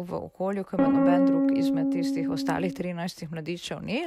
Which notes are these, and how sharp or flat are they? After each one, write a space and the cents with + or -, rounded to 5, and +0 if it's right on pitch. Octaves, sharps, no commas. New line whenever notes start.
C#4 -20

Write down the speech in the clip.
v okolju, ko me noben drug izmed tistih ostalih 13 mladičev ni.